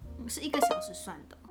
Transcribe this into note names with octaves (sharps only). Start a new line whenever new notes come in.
D5
F5
D#5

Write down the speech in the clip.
嗯是一个小时算的。